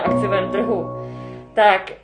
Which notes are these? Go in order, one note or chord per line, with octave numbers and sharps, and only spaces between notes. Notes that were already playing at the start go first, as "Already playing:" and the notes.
B1 C#5 C#6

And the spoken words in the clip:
akciovém trhu, tak